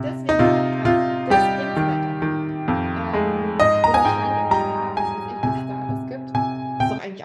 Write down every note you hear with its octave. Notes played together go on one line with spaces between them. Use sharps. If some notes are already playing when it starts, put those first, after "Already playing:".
Already playing: C3
D#4
C3 F4
C3 F4
G3 G4
D#3
D#3
F2
G#3
G#2 D#5
A#5
G#5
G#2 G5
G3 A#5
G3 G#5
C3 G#5
C3
C3 G#5
C3 G5